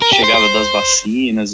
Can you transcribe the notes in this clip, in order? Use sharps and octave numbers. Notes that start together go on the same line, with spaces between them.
A#4
G4
C5
C5